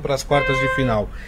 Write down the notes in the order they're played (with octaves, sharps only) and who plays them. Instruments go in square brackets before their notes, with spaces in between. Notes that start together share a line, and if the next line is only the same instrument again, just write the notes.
[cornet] C5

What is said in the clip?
para as quartas de final.